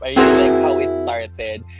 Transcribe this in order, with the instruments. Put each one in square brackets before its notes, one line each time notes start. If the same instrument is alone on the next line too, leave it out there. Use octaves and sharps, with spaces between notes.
[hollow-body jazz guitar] C4 E4 F#4 G#4 A#4 C5